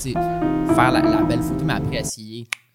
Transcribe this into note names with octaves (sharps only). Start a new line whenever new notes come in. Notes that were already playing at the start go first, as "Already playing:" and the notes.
E3 F4
C3 D#4
D2 E4
D2 D#4
E4
E3 E4
C3
D2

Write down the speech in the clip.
sais, faire la, la belle photo, mais après essayer.